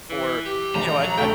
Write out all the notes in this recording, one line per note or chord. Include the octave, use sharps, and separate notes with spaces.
E3
G4
A#1 A#5
F#3
D2 A3 G5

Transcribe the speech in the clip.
for you know a, a,